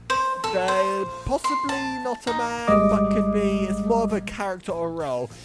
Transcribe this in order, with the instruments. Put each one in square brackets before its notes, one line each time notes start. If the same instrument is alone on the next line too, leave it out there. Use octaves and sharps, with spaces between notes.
[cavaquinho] C5
A4
C5
C6
A5
D#4
[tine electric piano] G#1 G3 G#3 D#5 D6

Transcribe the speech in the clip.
they're possibly not a man, but could be. It's more of a character or role.